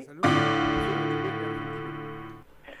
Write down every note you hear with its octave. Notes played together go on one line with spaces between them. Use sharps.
A2 D3 F4 D6